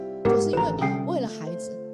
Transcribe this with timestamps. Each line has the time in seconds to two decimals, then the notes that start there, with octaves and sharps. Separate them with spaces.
0.25 G#2 B3 G4 A#4
0.53 A1 D#3 F3 B4 A#5
0.81 C3 G3 C#4 G#4 G5 C7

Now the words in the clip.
就是因为为了孩子。